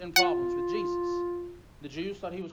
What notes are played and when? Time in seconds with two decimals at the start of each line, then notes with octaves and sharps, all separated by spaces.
0.16 F4 F#5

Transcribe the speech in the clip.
and problems with Jesus. The Jews thought he was